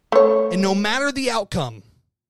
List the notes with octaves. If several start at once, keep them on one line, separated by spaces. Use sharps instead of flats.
A3 C#5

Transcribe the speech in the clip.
And no matter the outcome,